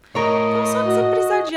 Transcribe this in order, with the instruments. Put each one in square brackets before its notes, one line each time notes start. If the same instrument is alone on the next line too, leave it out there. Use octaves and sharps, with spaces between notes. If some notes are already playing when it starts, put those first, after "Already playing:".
[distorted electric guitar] A2 [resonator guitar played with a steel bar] A#4 C#5 [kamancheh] D#5
[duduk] F#4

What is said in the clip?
Então, só de você precisar de